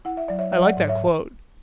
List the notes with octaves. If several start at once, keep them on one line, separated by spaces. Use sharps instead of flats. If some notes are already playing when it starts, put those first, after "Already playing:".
E4 F#5
E5
F#3 D5
C#5 E5
F#3 C#5 E5
D5 F#5
G#2
C#5 E5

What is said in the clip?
I like that quote